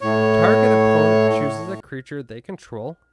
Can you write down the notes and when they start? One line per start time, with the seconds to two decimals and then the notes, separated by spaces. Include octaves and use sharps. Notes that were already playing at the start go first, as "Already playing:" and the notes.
0.01 A2 C#5